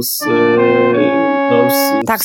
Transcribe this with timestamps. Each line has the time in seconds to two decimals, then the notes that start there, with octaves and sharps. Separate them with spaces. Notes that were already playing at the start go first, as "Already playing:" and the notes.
0.21 F#2 D3 F3 A3 D4 D5
0.56 C4 C5
0.93 C#4 C#5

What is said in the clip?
z, no, z, tak,